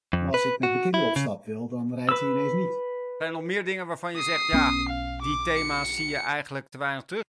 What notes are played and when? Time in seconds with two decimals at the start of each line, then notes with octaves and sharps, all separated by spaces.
0.13 F2
0.34 B4
0.63 F#4
0.94 E4
1.16 C#3
2.09 B4 E6
4.16 D#6 C7
4.53 B1 B3 C#4
4.89 F5
5.22 D6
5.56 C#7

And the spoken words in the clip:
Maar als ik met mijn kinderen op stap wil, dan rijdt hij ineens niet. Zijn er nog meer dingen waarvan je zegt, ja, die thema's zie je eigenlijk te weinig terug?